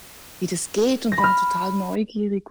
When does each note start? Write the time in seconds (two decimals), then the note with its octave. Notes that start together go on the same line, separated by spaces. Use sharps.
1.12 A#6
1.18 B5
1.24 F6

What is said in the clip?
wie das geht und war total neugierig.